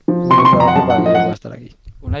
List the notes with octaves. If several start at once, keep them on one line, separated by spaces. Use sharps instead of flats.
F3
C3 C6
C#6
C6
F2
A#5
F#5
F#2 A5
F#5
F3
D#5
F#5